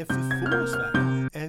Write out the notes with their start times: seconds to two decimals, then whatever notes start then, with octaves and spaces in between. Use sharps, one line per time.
0.10 C3 G6
0.31 G#6
0.46 F6
0.52 A#3 G6
0.73 F6
0.94 C3 G6